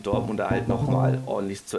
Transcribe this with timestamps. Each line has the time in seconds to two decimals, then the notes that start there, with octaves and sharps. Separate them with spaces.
0.13 A#2
0.51 A#2
0.69 A#2
0.81 D3
0.87 C3